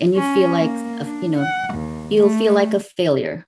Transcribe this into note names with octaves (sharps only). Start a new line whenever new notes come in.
C#4
A#3
D4
F#5
D#2
A3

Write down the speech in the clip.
and you feel like a, you know you'll feel like a failure,